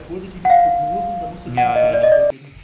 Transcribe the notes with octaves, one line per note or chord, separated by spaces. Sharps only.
F#5
F5
F#5
D#5
D5
D#5
D5